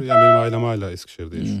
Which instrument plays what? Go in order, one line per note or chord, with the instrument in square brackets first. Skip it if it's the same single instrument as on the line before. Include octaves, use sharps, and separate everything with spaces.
[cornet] E5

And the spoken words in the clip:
mi? Yani benim ailem hala Eskişehir'de yaşıyor.